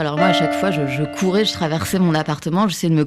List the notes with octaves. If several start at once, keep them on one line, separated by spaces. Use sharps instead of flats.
D4 E5 F5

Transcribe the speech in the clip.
Alors moi, à chaque fois, je, je courais, je traversais mon appartement, j'essayais de me